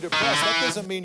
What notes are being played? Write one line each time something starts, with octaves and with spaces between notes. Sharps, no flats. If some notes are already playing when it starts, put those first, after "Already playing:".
D#3
C#3
D3
E3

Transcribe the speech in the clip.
depressed, that doesn't mean